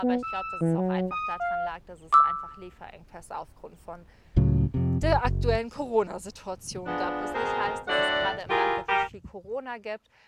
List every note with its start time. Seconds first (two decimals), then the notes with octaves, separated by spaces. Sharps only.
0.02 B3
0.23 E6
0.61 E3
0.78 F#3
1.11 D#6
1.40 F5
2.13 D6 E6
4.36 C#2 A2 C#3 F#3
4.74 F2 C3
5.02 G1
5.25 F#1
6.86 F3 G#3 B3 D4
7.34 B2 G#3 C4 G#4 A#4 C5
7.88 A2 D3 F#3 D4 D5 F#5
8.50 E4 F4 G4 G#4 A#4
8.88 G3 G4 A#4